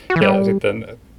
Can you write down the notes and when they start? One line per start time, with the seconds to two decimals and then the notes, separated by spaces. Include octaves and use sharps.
0.10 F#4
0.16 E3
0.22 G3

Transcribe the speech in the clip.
Ja sitten